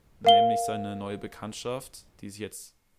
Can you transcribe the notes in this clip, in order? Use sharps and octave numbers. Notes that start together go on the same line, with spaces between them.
A#4 F5 G7